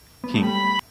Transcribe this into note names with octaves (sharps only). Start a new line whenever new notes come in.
B3
A3
G3 B5